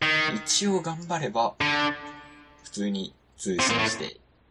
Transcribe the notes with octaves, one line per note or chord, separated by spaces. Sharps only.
D#3
D3
C3
A#2
A2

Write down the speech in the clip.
一応頑張れば、普通に通信して